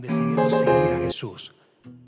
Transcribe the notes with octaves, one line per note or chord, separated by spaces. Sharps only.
E3 A#3 C#4 G4
G#4 C5
G#4 C5
E2 C3 F3 C4 F4 G#4 C5